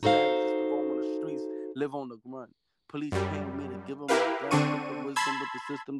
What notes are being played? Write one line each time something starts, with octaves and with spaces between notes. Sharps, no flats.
D#4 F#4 A4 C5 F5
F#2 G3
E4 G4 A#4 B4 F5
D3 C4 D4 C#6 D#7
A5 B5 C6 E6 G#6